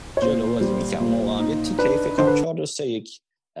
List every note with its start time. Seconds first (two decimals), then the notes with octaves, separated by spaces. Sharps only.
0.17 C#5
0.22 A#2 C5
0.61 G3
1.00 A#2
1.40 D#4
1.79 D4 B4
2.18 D3 C5
2.27 B4